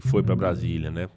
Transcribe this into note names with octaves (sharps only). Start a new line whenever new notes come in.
C3
F#3
A#2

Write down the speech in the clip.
foi para Brasília, né?